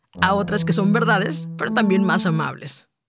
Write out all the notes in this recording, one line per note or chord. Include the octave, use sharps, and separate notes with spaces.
F2
E3
A3